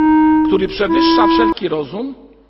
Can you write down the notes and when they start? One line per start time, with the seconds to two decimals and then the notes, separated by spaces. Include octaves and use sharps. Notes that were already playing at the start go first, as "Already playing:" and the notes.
Already playing: D#4
0.87 E4